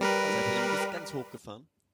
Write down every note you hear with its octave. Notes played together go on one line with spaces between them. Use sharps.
G3 A#4 B4